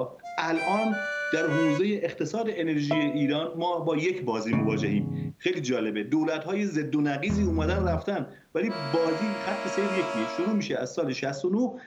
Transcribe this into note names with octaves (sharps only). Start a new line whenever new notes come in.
F5
E5 G5
D5 F#6
B4 C#5
B4 E5
E2 G#2 C#3
E2 E3 G3 G#3
A#3 C#4 E4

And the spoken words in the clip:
الان در حوزه اقتصاد انرژی ایران ما با یک بازی مواجهیم. خیلی جالبه. دولت های ضد و نقیزی اومدن رفتن ولی بازی خط سیر یکیه. شروع میشه از سال 69